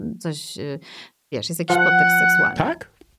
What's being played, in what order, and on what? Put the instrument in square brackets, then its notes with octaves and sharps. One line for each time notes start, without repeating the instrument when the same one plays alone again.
[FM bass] F3 [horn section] F#5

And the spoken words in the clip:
coś, wiesz, jest jakiś podtekst seksualny. Tak?